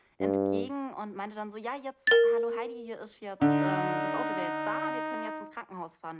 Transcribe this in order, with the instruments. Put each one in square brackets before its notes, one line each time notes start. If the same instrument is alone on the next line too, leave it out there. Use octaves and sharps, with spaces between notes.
[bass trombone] G2
[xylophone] A#4 A6
[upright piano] D3 [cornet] D#4